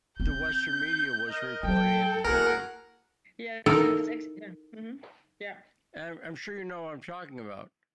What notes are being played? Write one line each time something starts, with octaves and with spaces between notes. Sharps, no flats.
C4 G6
A#4 D#5
F#3 A4 G5
A#3 E4 F#4 G#4 A#4 F#5
D#4 E4 A4 A#4